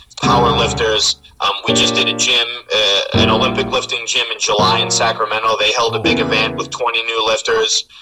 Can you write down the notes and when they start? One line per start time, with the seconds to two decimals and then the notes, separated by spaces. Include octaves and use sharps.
0.23 E1 D2 C#3 G3 C#4
1.68 A#2 A#3 D4 G4 C#5
3.14 A#1 A#2 G3 A#3 E4
4.59 A#2 F#3 A#3
6.04 E2 C#3 E3 A#3